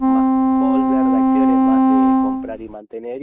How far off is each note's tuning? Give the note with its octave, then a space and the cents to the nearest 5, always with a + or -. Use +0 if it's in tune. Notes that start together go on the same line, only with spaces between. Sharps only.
C4 +5